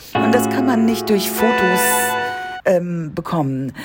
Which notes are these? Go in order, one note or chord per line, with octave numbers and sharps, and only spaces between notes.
A2 C#4 F4 F#4 G#4
B4 F#5 A5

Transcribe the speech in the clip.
Und das kann man nicht durch Fotos ähm, bekommen.